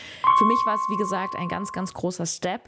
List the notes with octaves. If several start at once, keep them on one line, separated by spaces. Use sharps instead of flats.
C6 C#6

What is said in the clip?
Für mich war es, wie gesagt, ein ganz, ganz großer Step.